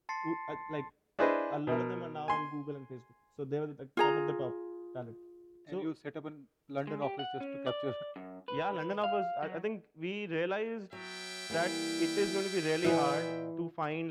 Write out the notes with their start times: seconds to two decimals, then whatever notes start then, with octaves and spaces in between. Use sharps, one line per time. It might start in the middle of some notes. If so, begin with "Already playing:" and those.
0.09 A5 C6 A6 C7 C#7
1.19 D4 E4 G#4 B4 C5 D#5
1.67 B2 A#4
2.28 G#5 C6
3.97 F4 G#4 A#5
6.87 G#3
7.02 G4
7.19 F#5
7.40 C#4
7.66 D5
8.16 F#2
8.48 B4
9.04 F5
9.43 F#3
10.93 F#3 B3 E5 G5
11.50 E3 G3 A#3
12.84 A#2 E3 D#5 F#5 G#5 B5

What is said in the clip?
who uh, like, a lot of them are now in Google and Facebook. So they were the top of the top talent. And So you set up a London office just to capture. yeah, London office. I, I think we realized that it is going to be really hard to find